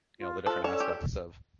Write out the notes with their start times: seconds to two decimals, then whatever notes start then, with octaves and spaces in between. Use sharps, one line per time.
0.19 F4
0.46 F4 A4 C5 F#6
0.64 C#4 A4 C#5 D5 E6
0.80 G4